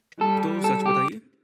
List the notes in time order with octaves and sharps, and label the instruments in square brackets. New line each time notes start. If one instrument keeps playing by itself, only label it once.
[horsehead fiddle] G3 [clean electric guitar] A4
[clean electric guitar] A4
G4